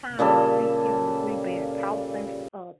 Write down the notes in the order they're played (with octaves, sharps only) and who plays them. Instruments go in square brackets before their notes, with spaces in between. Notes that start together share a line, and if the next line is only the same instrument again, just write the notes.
[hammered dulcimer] A#2 C#3 G3 A4